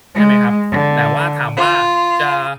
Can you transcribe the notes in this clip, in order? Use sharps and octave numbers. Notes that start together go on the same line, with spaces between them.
G#3
D3
F4